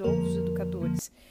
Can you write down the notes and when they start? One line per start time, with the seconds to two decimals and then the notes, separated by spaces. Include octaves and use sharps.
0.04 F2 D3 F3 A#3 A#4
0.81 D3 F3 A#3